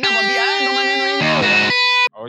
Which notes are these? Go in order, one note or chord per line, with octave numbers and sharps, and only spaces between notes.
G4
D#2
G#2 F#4
B4